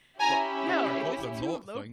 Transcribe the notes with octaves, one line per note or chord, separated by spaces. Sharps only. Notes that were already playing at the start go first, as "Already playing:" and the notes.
C#4 E4 G4 G#5 A#5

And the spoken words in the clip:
But No, I, I it was the too not thing.